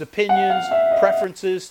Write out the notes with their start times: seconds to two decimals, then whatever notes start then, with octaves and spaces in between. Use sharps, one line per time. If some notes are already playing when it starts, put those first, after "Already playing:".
0.29 F#5
0.50 F5
0.71 E5
0.91 D#5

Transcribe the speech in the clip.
opinions, preferences,